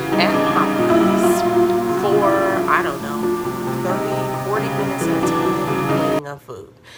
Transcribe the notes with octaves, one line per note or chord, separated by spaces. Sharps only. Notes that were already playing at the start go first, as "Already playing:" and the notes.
Already playing: C#3 E3 F#4
G3 D#4
C#3 D4
G3 D#4
A#2
E4
G3
F#3 F4
A#2
A#2
C#3 F4
F#4
F4
C#3
E4
F#3
F3 D4
F3
A2
F3 D4
C3
C3
C3 D#4
C3
C3
C#3
C#3
E3
F#3 D4
F#3
C#3
C#3 D#4